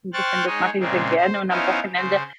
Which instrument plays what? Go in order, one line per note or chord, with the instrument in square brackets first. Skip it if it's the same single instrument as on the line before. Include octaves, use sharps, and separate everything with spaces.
[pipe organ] C5 G5 C#6 F6 F#6 A6
G#3 D#4 C#5 G#5
A#2 C#3 G#3 C4
C5
B3 C#4 D#4 E4 C5 F5
C#3 C5